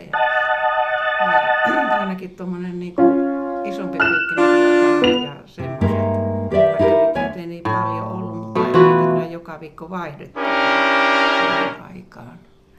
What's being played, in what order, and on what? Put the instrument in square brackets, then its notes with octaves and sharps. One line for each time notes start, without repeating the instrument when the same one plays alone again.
[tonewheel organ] D#5 F#5 A5
[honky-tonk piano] C#4 F4
F6 F#6 E7
[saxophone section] D4 F4
[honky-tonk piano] B3 F7
[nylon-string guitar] C3
G2 G#3 A#3 D#4 E5
D#3 G4 B4 D5 E5
D#4 E4 G4 G#4 A#4
D2 B3 C#5 E5 G#5
[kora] A2
B2 A3
E3 F4 F#4 B4
[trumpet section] C#4 D4 E4 G4 A#4